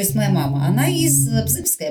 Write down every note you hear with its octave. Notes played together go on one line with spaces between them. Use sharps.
C#3
C#4
C#3
C#4
C#4
C#3
C3
F2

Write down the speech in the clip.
есть моя мама, она из Бзыбской